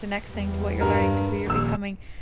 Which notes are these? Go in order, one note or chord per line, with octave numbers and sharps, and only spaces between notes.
E2 G3
G2 A#4
D#1 A#1 E6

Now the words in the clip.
the next thing, to what you're mm-hmm. learning, to who you're becoming,